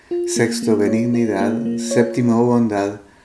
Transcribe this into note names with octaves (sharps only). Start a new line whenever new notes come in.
F4
A#3
A#3
C#5
F4
A#3
A#3
C#5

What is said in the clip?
sexto benignidad, séptimo bondad,